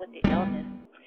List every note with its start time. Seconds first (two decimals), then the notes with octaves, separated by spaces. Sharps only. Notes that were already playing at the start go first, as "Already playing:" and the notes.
0.24 G3
0.27 D4
0.30 B3